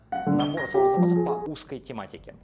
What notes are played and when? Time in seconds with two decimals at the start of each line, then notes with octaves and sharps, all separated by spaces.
0.12 F#5
0.26 D3
0.40 G7
0.57 A#6
0.74 G4
0.97 F3
1.16 G#4
1.29 G#4